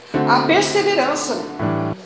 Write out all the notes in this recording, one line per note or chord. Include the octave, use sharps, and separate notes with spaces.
D3 A3 C4 F#4
A2 E3 G3 D4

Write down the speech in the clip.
a perseverança,